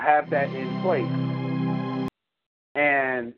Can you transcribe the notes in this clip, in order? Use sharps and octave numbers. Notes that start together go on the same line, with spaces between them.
C3 E3 G3 C4 C6
C6
G#5